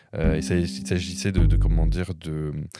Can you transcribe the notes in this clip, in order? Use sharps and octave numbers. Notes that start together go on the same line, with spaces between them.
G3 C4
G1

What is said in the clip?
euh, il s'agissait de, comment dire, de,